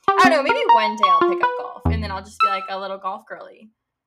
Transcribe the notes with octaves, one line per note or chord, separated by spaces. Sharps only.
G4
C4
A#4
A#5
C#6
F4
B4
E2
E6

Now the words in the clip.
I don't know, maybe one day I'll pick up golf and then I'll just be like a little golf girly.